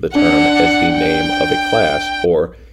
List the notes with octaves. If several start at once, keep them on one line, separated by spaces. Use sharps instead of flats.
D4 F#5
G5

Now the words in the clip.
the term as the name of a class, or